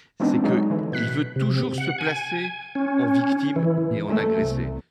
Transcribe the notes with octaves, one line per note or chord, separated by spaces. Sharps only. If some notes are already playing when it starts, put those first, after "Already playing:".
E3 G#3 B3 C4 D4 D#4
F#3 G#3 D#4
D3 E3
B2 F#6 B6
C3
F#5
G#5
C#4
E3
A3
C2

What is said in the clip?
c'est qu'il veut toujours se placer en victime et mm. en agressé.